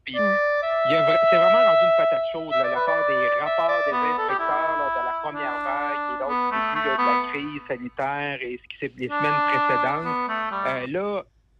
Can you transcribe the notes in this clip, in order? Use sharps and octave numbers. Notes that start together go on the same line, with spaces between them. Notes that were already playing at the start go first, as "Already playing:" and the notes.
D5
E5
E5
D5
B4
D5
E5
D5
B3
A4
G4
E4
D4
B3
A3
A3
B3
D4
B3
A3
G3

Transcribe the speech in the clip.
Puis mm c'est vraiment rendu une patate chaude, là, la part des rapports des inspecteurs là, de la première vague et lors du début là, de la crise sanitaire et ce qui s'est les semaines précédentes. Euh, là,